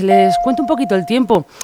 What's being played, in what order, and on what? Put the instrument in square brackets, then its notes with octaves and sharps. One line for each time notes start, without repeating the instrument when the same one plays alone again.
[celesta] F5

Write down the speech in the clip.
Les cuento un poquito el tiempo.